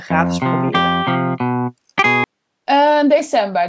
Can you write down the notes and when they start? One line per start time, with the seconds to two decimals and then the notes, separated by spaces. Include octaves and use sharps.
0.10 F2
0.42 C3 F3
0.74 F2 G4
1.07 C3 F3
1.40 B2
1.99 G4
2.04 B2 G#4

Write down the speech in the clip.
gratis proberen. Uh, december.